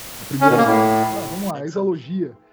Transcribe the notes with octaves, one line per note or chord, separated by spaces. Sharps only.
C#4
B2
A#3
A2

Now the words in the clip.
a primeira. Vai, vamos lá, a exalogia.